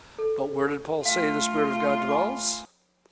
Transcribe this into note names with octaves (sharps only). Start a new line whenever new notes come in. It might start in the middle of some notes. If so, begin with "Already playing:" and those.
A4
A3 F4 F5 G5
G#5 B5 D6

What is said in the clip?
But where did Paul say the Spirit of God dwells?